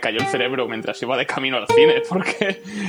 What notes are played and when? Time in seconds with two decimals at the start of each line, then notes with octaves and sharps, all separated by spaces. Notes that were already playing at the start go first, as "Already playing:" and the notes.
0.19 G4
1.69 A#4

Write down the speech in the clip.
cayó el cerebro mientras iba de camino al cine, porque